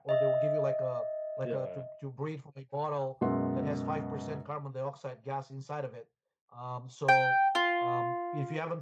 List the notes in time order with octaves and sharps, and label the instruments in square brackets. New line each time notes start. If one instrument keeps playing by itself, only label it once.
[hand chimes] D#5 E5
[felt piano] F#2 B2 G#3 E5 F#5 C6
[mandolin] G5
F4